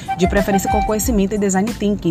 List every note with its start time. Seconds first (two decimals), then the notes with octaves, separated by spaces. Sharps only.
0.08 G5
0.22 F5
0.37 E5
0.51 G5
0.66 G5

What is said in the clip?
de preferência com conhecimento e design thinking.